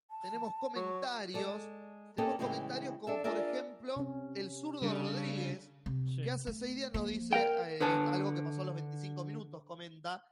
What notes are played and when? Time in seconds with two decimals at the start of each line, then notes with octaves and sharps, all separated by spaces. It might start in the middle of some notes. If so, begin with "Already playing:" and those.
0.10 A5
0.76 F#3 C#6
1.34 G#3 A4 D5
2.18 A#3 C#4 G4 A4 D#5
2.39 A2 C#3 E3 G#3 C4 G4
3.07 D4 A4 E5
3.24 D4 F4 G#4 A#4 D5 E5
3.96 C3 C#4
4.82 C#3 G3 D4 A4
5.86 C3
6.47 A3
6.94 F3 A#3
7.33 A#4 F5 G5
7.81 D3 B4 G#5 A5